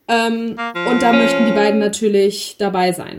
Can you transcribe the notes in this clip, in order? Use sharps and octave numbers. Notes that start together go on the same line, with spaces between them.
A#3
F3
C#4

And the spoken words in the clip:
Ähm, und da möchten die beiden natürlich dabei sein.